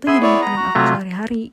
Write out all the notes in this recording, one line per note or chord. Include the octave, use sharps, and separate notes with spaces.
B3 G#4 E5 C6
E4 C#5 D5
A#5
F#4
C3 F#3 A3 F4